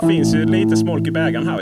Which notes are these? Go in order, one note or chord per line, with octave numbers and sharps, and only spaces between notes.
E3 E4
A2
A2
A2
A2